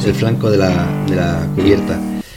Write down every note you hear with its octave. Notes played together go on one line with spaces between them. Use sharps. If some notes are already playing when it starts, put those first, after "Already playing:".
Already playing: C3 D#3 G3
D3 G3 D4 A4
G3 A#3 D#4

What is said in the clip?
El flanco de la, de la cubierta.